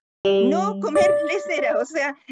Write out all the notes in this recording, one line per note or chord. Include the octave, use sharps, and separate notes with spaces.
G3
D5